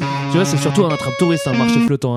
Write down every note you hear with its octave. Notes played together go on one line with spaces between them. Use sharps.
C#3
C#5
A#3